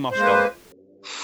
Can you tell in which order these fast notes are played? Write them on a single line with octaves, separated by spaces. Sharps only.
C5 G#3 A#3 B4